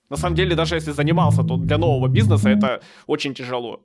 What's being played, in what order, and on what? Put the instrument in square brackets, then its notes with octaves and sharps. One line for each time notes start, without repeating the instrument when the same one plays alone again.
[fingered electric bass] D#2
D3
E3
A2
E3
G#1
C3
G#2
G#3